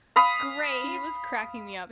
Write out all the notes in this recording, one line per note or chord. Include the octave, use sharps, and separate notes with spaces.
F5 B5 D#6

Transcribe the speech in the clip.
great He was cracking me up.